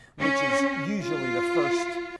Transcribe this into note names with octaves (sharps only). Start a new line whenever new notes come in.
C#4
F4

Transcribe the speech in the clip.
which is usually the first,